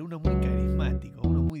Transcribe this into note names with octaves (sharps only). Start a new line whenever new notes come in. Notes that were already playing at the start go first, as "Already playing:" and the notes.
C#2 F#3
E2